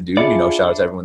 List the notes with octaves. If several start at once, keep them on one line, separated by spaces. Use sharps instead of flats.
D4 F4 G#4 D5 E5 B5 C#7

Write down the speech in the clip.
do. You know, shout out to everyone